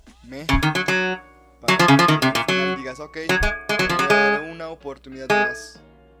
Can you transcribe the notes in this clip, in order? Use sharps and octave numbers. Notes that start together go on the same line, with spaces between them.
C#3
D#3
F#3
F#3
F#3
F3
C#3
F3
D#3
C3
A#2
F#3
F#3
G#3
G#3
F#3
F3
F#3
G#3
G#3